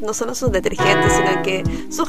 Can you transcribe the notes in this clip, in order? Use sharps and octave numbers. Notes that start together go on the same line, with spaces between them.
C#3 E3 B3 F#4 G#4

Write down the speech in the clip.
no solo sus detergentes, sino que sus